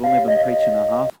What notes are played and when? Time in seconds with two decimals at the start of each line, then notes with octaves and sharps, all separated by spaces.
0.04 G4 C#5 F5
0.28 D#5
0.52 D#5